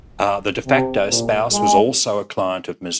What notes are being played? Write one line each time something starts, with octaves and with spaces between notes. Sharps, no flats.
C3
A#2
G#3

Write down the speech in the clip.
uh, the de facto spouse was also a client of Ms.